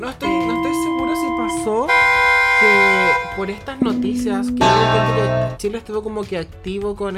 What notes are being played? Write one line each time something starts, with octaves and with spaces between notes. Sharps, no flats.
E4 F5 C6
B4 F5 G5 C6
B3
B1 C3 A3 D#4 E5 G#5 A5